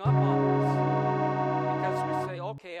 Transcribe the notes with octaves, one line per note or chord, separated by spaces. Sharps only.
G2 C#3 D#4 F#4